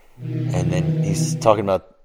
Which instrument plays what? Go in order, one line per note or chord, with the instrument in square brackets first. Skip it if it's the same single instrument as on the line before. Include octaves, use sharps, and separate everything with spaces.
[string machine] B2 D#3 E3